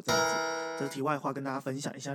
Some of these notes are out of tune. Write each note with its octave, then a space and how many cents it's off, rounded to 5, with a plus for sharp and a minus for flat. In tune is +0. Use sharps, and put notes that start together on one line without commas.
E3 -20 A#4 +0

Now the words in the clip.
这样子，这是题外话，跟大家分享一下。